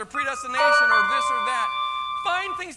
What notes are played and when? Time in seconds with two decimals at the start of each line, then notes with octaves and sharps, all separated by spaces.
0.15 D#6
0.57 D5 A#5 D6 F#6
0.91 C6 D6